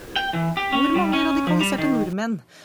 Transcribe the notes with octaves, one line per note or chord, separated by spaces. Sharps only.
G5
E3
G4
C#4
G3
C#4
F3
G3
D#3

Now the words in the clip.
Hvor mange radikaliserte nordmenn